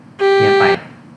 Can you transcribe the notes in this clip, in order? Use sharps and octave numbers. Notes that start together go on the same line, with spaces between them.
G4